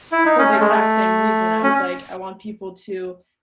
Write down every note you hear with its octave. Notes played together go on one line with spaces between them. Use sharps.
E4
D#4
C#4
A3
G#3
A3
C#4